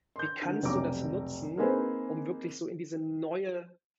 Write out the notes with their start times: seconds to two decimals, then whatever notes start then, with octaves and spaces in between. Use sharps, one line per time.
0.16 C6 G6
0.42 D3 D#3
0.63 F1 B1 C3 C#5 A#5 D6
1.57 A#3 C4 D#4 G#4 B4 C5